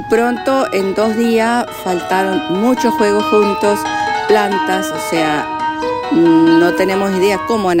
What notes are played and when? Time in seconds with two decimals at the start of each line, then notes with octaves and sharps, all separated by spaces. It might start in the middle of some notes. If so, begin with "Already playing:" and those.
Already playing: G#5
0.15 E4
0.36 F#4
0.59 D#5
0.80 A4
1.01 F#4
1.24 F#4
1.46 D#5
1.67 A4 E5
1.78 D#5
1.89 F#4 E5
1.99 E5
2.10 D#4 F#5
2.32 D#5
2.55 A4
2.77 D#4
2.98 D#4
3.19 D#5
3.42 A4
3.64 D#4
3.85 D#5 G#5
4.00 G#5
4.07 A4
4.15 F#5
4.29 F#4
4.51 D#4
4.73 D#5
4.95 A4
5.16 F#4 D#5
5.38 D#4
5.59 D#4
5.82 B4
6.03 F#4 E5
6.25 D#4
6.47 D#4
6.69 B4
6.90 F#4 D#5
7.12 D#4
7.34 C#5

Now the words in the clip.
pronto, en dos días faltaron muchos juegos juntos, plantas, o sea, no tenemos idea cómo han